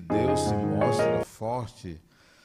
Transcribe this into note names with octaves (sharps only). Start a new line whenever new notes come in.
F2 D#4 G#4
C#3 F3 D#4 G#4
G#2
D#3
A#2 G#4 C#5
F3 A#4 D#5